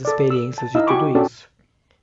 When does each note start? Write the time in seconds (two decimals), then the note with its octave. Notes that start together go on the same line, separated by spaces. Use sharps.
0.05 A4 D5
0.30 E6
0.58 A5
0.75 D#4 E4 D#5 F5 E6
0.87 F#4 G4 G#5 B5 C#6 D6
1.15 C#4 D4 F#4 G4 A4 D5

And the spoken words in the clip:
experiências de tudo isso.